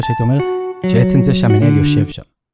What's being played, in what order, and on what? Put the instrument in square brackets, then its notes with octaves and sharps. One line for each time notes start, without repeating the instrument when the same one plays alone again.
[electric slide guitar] A5
F#4
F#3
F#4
D3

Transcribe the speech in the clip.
שהייתי אומר, שעצם זה שהמנהל יושב שם